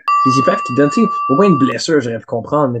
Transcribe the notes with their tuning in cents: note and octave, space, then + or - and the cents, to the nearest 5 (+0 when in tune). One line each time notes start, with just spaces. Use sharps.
D6 -15